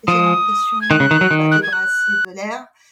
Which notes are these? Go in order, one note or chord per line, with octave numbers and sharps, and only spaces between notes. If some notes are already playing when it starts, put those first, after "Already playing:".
F3 D#6
G#6
D#3 F#6
C#3
D#3
F#3
D#3
F#6
G#6
F#6